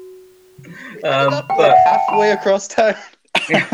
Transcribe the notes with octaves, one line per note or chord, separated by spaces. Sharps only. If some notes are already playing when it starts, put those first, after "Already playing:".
Already playing: F#4
B5
G5
E5
F#5
A5
G5
B5
A5